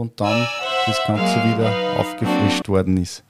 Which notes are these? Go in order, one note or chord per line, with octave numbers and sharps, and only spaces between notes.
D5 G#5 A#5 E6
C5 E5 F#5
F#3 G#3 A#3 F5
D#4 B4 F5
F#3 A#3 C4 D4 F#4